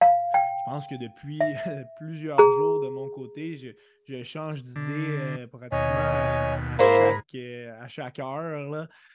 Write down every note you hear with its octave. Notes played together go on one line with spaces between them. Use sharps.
F5
G5
E5
G#4 A#5
D3
D#2 B2 C#5 D#5 G#5
G#2 A#3 E4 G#4 C5 A#5 B5